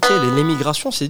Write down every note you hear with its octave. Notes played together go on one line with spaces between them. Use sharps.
B3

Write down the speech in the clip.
sais, l'émigration, c'est